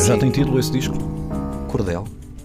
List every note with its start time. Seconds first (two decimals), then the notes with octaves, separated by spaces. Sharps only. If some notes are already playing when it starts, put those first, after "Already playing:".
Already playing: F#2 F#3 G#4
0.37 D#3
0.83 C#2
1.31 C#2